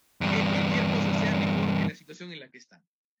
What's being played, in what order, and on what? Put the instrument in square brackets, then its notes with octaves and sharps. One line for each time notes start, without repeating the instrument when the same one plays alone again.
[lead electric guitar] E2 G2